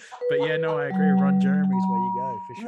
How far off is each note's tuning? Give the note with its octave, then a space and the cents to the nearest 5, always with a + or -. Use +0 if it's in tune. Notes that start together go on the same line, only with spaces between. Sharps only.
B4 -10
F#3 +45
A#5 +40